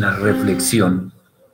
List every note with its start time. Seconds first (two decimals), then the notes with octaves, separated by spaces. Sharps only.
0.22 C4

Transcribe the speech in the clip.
la reflexión,